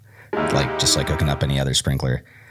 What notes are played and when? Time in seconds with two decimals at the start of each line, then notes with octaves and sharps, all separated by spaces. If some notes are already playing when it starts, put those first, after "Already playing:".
0.33 D#2 G#3 D#4 E4 G4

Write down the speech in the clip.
like just like hooking up any other sprinkler